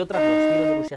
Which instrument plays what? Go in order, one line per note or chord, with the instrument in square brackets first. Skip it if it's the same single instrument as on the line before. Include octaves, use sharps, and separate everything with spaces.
[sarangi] D#4